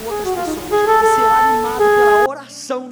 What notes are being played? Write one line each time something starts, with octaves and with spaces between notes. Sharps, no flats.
G#4
F#4
F4
D#4
G#4
A4
A4
G#4